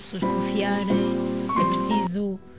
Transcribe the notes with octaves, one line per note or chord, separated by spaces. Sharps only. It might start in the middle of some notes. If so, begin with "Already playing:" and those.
A#2 G3 C4 B5
A#2 G3 C4
C#6
A#2 G3 C4 C6
A#5